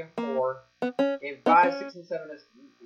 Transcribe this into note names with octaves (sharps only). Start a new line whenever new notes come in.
A#3
B3
C#4
B3 D#4
C#4